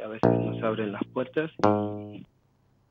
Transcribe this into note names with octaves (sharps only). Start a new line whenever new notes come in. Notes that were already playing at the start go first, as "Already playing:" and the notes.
A#1
G#2